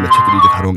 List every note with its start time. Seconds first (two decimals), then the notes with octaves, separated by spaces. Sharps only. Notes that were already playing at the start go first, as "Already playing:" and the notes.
Already playing: B2
0.11 C6
0.26 C6
0.37 D6
0.41 C#6